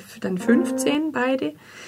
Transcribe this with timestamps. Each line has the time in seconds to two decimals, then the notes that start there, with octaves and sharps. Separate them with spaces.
0.40 A#3
0.47 C4